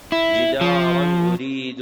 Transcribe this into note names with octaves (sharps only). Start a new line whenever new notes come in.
E4
F3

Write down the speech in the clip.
جدارا يريد